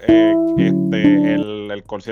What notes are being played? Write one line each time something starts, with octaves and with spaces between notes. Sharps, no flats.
E4
D3 F#3 C#4
D4